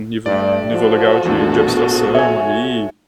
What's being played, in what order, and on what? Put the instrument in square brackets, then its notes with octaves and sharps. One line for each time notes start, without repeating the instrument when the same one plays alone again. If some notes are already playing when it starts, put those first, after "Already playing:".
[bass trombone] G2 [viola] A3 [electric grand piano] D5
[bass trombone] F3 [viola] F#4 A4
[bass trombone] A#1 [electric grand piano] E2 A3 D4
[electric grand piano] B2
[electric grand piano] C#5 G#5 [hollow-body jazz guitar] E5